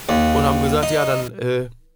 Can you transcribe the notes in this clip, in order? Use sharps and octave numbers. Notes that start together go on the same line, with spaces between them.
D#2
D#4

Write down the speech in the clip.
und haben gesagt, ja, dann äh,